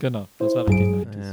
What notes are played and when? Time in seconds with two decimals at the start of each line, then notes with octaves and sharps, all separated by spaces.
0.40 E4 C5
0.67 G2 F#3 G#4 D7